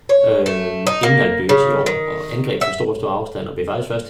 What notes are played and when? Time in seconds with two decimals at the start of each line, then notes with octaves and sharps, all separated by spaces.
0.09 C#5
0.46 A3
0.87 D#4
1.03 A#3
1.49 C#3
1.86 D#3
2.61 E5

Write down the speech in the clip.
øh, inden Alpe i år, og angreb for stor, stor afstand, og blev faktisk først